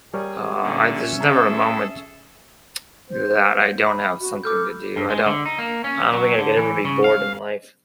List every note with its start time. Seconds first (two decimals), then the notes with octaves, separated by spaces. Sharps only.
0.14 G3 G#4 A#4 C#5
0.62 A#2 D3 C#4 E5
1.20 G#4 A4 A#5 E6
3.09 C5
3.87 B5
4.20 F#4
4.44 A4 D6 F6 G6
4.96 G2
5.10 G#3
5.26 D3
5.46 D#4
5.58 A#3
5.84 C#4
6.12 F#3
6.38 D3
6.57 E3
6.85 C#3
7.04 F5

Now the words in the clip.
Uh, I, there's never a moment that I don't have something to do. I don't. I don't think I could ever be bored in life.